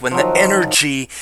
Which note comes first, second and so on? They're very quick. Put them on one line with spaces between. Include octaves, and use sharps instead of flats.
F3 F#3 D#3